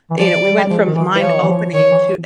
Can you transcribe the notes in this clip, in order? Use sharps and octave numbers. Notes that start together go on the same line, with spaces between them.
E3
F3 D5
G3
F3
D#3
E3
F3 C#5
E3
F3
D#3 C#5
E3